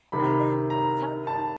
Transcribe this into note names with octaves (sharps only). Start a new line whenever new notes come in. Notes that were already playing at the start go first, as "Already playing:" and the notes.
C2 C3 D#3 B5
A#5
A5